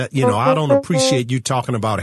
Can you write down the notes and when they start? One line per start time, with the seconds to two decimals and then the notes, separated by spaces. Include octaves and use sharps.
0.23 B3
0.45 C4
0.70 C#4
0.94 C4